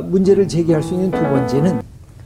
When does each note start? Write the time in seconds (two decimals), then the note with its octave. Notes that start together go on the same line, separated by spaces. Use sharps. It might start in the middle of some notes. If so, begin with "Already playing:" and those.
0.25 A2
0.69 E3
1.12 A3 B3
1.24 C#4
1.35 B3
1.56 A2